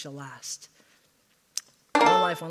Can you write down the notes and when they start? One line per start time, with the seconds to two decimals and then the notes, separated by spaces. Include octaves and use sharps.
1.95 D4
2.01 A#3
2.06 A4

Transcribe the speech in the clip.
shall last. One life, one